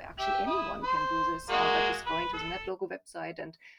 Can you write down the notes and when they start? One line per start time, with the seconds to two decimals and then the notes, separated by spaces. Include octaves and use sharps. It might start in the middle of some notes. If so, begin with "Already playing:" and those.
0.19 G4 E5
0.47 E4 D#6
0.83 C5
1.49 G#3 A#3 F#4
2.06 B4
2.33 A4